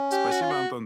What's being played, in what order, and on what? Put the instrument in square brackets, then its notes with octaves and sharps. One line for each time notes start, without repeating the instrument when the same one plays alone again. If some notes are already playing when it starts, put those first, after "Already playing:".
Already playing: [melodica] C#4
[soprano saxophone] G4
F#4
F4
F#4